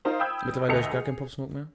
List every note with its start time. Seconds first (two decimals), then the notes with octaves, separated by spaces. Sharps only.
0.05 D#4 F4 A#4 C5 F5
0.20 G5 B5 D#6 E6 G6 G#6
0.69 D2 A4 B4 D#5 C#7 F7
0.92 G#4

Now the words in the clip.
Mittlerweile höre ich gar keinen Pop Smoke mehr.